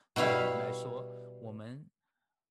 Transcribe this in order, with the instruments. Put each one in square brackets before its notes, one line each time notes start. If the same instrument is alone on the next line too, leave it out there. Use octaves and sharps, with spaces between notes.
[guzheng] B2 G3 E4 F5 B5